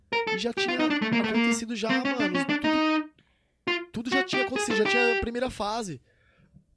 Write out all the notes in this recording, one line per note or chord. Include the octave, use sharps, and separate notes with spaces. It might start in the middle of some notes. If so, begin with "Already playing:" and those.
A#4
A4
G4
F4
D#4
D4
A3
A#3
A3
A#3
C4
C#4
D4
C#4
D4
D#4
F4
F#4
G4
G#4
A4
G4